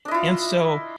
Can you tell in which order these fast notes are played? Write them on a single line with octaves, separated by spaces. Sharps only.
D4 D#5 E4 F4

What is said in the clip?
And so